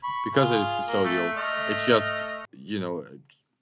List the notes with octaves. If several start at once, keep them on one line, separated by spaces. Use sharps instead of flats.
B5 C#6
F4 G#4
A#3
A3
A3 D#5 F6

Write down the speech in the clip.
because it is custodial. It's just you know